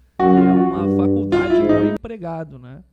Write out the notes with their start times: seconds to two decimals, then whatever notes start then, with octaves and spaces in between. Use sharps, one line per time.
0.19 F#2 F#4
0.37 F4
0.56 F#4
0.75 G2
1.32 F4
1.50 E4
1.60 G#2
1.69 D#4